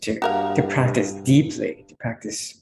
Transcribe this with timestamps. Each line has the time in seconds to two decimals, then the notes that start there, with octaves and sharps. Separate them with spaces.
0.22 G2 F#4 A#4 F5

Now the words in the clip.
to to practice deeply, to practice